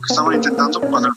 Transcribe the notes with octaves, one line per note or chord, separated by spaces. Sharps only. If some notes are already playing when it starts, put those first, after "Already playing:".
Already playing: B2
B3 B4
G#4
A#3 A#4
A#3 A#4
B2 C#4 C#5